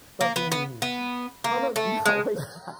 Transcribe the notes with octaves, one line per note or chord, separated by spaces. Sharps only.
A#3
B3
B3
B3
A#3
A3
G#3